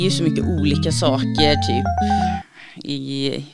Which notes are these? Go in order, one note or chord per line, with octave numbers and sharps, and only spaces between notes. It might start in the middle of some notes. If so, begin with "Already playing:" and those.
Already playing: C#3 E3
C#4
A3
F2
G3
D#3
A#2
C4
A3
F#2 G5
F#2
G3
E2 F5
F#5
G#3
G5
F3 F#5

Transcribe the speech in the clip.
ju så mycket olika saker typ i